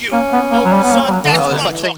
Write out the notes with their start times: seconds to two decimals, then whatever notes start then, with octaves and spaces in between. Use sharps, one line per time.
0.12 A#3 C#4
0.33 B3
0.52 A#3
0.65 F#3
0.73 G3
0.83 B3
0.92 A#3
1.08 G3
1.12 F#3
1.24 D3
1.32 E3 B3
1.51 D3
1.62 E3